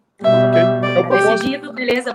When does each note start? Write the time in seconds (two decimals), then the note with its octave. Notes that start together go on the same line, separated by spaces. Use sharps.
0.24 B2 G3 E5
0.53 E5
0.82 D5
1.11 G4